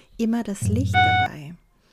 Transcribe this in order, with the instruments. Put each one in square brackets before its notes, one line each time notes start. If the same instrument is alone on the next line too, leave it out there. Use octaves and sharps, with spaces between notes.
[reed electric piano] F#2 A2
[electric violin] F#5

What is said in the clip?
immer das Licht dabei.